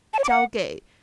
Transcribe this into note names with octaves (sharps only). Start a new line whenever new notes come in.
A5
C#5
D6
F#5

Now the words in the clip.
交给